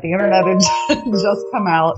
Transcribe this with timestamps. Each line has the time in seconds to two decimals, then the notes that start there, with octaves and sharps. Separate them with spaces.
0.19 F4 A#4 D5 D#5
0.43 C6
0.66 A#5
1.12 G4 A#4 D5
1.58 C6
1.71 G#5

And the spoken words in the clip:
The internet had just come out.